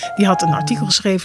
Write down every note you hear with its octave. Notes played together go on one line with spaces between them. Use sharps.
F5
G#5
D3